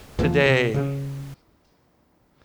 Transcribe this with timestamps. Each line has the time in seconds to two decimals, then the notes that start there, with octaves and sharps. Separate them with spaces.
0.18 E2 E3 F3 A#3
0.46 C3
0.74 C#3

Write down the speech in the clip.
today.